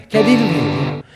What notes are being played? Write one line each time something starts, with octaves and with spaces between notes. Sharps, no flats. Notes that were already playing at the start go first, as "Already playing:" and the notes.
D3 B3 D4 D5 A5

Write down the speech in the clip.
Hva er din vilje?